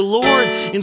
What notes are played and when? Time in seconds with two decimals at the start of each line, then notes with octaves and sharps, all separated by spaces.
0.22 F#3 A3 D5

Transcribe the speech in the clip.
Lord and